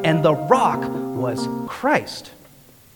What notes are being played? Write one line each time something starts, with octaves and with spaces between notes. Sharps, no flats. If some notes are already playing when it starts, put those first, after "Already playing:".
Already playing: G3 F5
D#4
D#4
A#3
C3
C3
C3
A#3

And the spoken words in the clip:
and the rock was Christ.